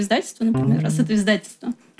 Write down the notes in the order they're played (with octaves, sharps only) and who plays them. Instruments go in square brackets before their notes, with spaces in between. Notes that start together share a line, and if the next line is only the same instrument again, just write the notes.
[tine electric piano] C3
C#3
D#3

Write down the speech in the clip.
издательство, например, раз это издательство.